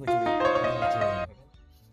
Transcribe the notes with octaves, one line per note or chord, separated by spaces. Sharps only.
F4
D#4
C5
C#5
C#5
D#5
F5
D#5